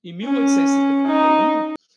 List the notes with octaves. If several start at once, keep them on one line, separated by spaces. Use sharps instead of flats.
C#4
D#4